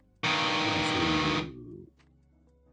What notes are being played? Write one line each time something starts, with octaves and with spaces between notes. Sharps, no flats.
G2 D#3